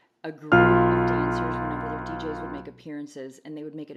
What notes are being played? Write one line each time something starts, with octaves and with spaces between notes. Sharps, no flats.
B1 F4 C6 F6